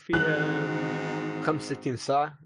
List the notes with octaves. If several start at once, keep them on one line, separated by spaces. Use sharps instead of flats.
G#2 D#3 E3 C4 D#4 F#4 F#6